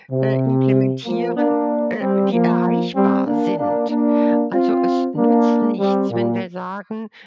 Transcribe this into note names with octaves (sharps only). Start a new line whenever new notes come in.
C3
F3 A#3
A#3 D4
G3 C4
F3 A#3
G3 C4
A#3 D4
A#3 D4
A#3 D4
C4 F4
A#3 D4
G3 C4
A#2